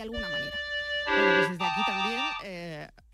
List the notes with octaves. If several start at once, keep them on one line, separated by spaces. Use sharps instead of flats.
D5
D5
D4 E4 G4 C5 C#5
G5 A5 A#5 D6 D#6